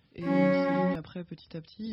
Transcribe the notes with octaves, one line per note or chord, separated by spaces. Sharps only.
F#3 C#4